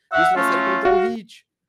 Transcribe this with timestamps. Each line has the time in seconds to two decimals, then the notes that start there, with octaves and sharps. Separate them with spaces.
0.13 E5 F#5
0.36 A3 C#4 F4
0.85 F#4 F5